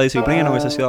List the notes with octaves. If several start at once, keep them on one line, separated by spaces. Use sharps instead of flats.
A#3
A2
D3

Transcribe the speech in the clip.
disciplina, hubiese sido